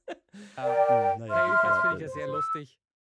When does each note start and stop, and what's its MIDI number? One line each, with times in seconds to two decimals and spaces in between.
0.63 1.11 70
0.63 1.11 74
0.63 1.11 79
1.30 1.91 76
1.30 1.91 84
1.30 1.91 89
2.06 2.33 72
2.34 2.52 88